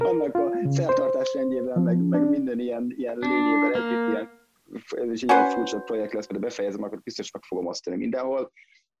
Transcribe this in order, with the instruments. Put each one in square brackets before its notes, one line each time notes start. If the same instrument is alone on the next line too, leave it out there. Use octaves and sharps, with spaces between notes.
[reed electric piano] A#4
F4
C#3
C5
F3
D4
[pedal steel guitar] D4
A#3
[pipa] C#4 F#4 B4 C5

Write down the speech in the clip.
annak a szertartás rendjével, meg, meg minden ilyen, ilyen lényével együtt, ilyen, ez is ilyen furcsa projekt lesz, mert befejezem, akkor biztos meg fogom osztani mindenhol,